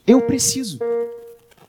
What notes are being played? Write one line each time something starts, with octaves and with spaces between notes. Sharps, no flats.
A#3
A#3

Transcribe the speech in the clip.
Eu preciso.